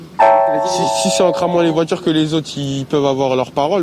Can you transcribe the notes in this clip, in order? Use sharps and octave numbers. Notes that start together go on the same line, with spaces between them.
C#5 E5 G5 A5 A#5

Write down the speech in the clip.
si, si c'est en cramant les voitures que les autres ils peuvent avoir leur parole,